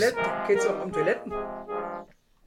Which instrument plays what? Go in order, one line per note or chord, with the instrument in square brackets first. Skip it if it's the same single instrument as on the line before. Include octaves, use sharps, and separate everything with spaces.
[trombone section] C3 F3 G#3 A#4
F2 D#3 G3 A#4
A#2 G#3 G#4
C3 F3 G#3 G#4
G2 F3 G#3 G#4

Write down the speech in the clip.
Toiletten- Da geht es auch um Toiletten.